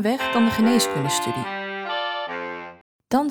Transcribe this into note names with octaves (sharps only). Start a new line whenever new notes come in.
C3 A3 C4
G2
F3 D4 F4
G3
F4 A4 D5
F2